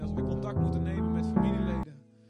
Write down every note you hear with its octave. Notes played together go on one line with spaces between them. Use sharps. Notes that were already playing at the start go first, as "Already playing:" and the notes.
Already playing: E1
C3
E2
A3
C2